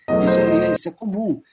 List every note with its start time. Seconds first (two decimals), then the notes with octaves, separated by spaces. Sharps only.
0.08 E2 B2 F#3 A3 D#5
0.27 C5
0.47 D#5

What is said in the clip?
Isso, isso é comum.